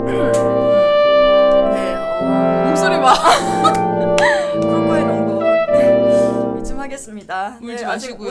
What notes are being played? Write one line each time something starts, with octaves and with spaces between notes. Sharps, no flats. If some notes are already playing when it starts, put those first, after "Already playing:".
Already playing: C2 A#2 G3 C4
D5
D5
C2 C3 G3 C4
E5
F2 C3 G3
A#1 A2 F3 A#3 D4 G5
D5
A2 E3 G3 A#3
D5
E5
C2 A#2 G3 D5